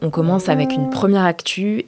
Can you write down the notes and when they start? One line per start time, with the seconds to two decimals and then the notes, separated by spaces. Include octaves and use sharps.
0.14 C4
0.24 D3
0.35 F#3
0.46 C4